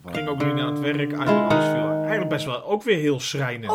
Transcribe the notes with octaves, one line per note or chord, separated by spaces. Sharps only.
F5
D3
G#3 E4 F4
D#3 D#4 F#5